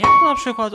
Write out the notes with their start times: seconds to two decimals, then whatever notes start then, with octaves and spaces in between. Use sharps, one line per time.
0.04 C#6